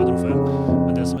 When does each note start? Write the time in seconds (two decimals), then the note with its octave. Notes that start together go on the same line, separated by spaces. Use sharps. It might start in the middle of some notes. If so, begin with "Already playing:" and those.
Already playing: F2 F#4
0.29 C#3
0.68 F2